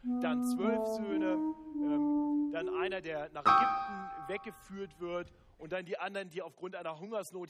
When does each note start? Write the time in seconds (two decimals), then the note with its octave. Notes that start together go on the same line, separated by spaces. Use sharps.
0.04 B3
0.60 A3
1.09 D#4
1.71 D4
2.60 F#4
3.46 G5 C#6 D#6 E6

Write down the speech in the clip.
dann zwölf Söhne, ähm, dann einer, der nach Ägypten weggeführt wird und dann die anderen, die aufgrund einer Hungersnot